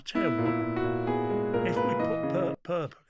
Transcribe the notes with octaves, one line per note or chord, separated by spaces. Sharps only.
B3 E4
A#2
E4
A#2
F#4
A#2
B3 G#4
G#3
A#2 A#4
A#2 B4
E3 D#5
C#3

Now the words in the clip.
tell you what. If we put pur- purple